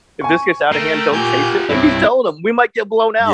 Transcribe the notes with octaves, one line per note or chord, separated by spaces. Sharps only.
G#5 C#6
A3 A#4 G5 C7 D#7 E7
A#2 F4 G4 G#5 G6
C2 G2 C4 C#4 E4